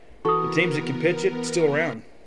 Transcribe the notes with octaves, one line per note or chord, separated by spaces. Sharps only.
E3 B3 F#4 A4 A#4 C#6 D#6